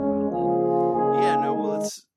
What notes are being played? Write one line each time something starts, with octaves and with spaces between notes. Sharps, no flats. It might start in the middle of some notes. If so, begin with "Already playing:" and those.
Already playing: G#3 C#4
C#3 F3 A#3 F4 G#4
C#3 A#3 D#4 G#4
D#3 G#3 D#4